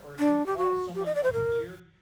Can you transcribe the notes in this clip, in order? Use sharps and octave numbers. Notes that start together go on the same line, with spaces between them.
D4
G4
F#4
G4
D#5
D5
C5
A#4